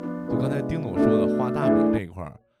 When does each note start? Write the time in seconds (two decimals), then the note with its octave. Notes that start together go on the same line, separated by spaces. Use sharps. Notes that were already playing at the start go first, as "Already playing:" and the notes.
Already playing: F3 B3 D4
0.28 C3 G#3 B3 D4 F4
0.94 B2 A3 D4 A4
1.61 E3 A3 D4 G#4